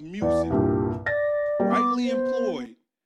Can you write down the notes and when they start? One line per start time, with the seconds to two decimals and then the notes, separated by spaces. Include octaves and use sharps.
0.22 E2 D5
0.50 C2 G2 A#2 G4
1.06 D5 A6 A#6
1.59 G3 A#3 D5
1.71 B3 D6
2.05 C5